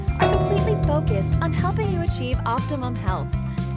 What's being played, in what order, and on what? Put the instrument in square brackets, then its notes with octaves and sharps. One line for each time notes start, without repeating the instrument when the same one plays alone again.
[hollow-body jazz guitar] D#2 A#2 F#4 E5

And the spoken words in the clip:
are completely focused on helping you achieve optimum health.